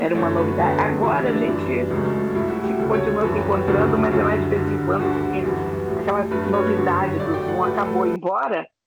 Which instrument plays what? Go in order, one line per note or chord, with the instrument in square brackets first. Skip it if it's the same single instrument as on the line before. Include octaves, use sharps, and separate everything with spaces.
[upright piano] F#2 D3 A3 C#5
B4
E2 D3 A3
G4
A2 E3 G3 E4
D4
F#2 E3 G3
C#2 C#3 F#3 A3
A2 G3 E4
F#4
G4
D2 C#3 G3 A4
C#5
A4
F#2 E3 G3 B4
G4
F#4
D2 C#3 F#3 A3 D4
E4
F#2 D3 G3
G2 D3 G3
D2 D3 G3 F#4
F#2 E3 G3
A2 G3
G2 F#3 A3 B4
C#5
F#2 D3 G3
A2 F#3 A3 D5
G5
F#5
A2 G3 B4
A4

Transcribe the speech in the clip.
era uma novidade. Agora a gente se, continua se encontrando, mas é mais de vez em quando, porque aquela novidade do Zoom acabou. Embora